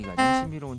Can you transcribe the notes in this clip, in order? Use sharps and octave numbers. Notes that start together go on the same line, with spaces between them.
C4